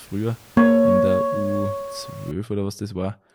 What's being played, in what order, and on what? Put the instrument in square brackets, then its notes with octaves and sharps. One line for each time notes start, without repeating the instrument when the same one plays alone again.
[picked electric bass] A#3 [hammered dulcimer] C#5